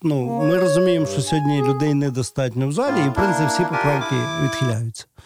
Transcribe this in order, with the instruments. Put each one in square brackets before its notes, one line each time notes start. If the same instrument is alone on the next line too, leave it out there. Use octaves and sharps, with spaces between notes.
[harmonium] A#3
C#5
G2
G#5
G#4
[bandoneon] A2 F4
A#3 D4 E4
D4 F4 G4 A#4 G#5
E4 D6